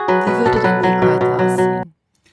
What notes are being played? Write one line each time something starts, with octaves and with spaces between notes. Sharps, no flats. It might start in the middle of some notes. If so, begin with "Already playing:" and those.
Already playing: F#4 G#4
F#3 B4
B2 B4
B2 A4
A4
F#3 B4
F#3
B2
B2
F#3
F#3